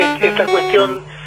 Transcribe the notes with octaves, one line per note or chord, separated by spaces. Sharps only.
D4
G#3
F#4
C3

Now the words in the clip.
esta cuestión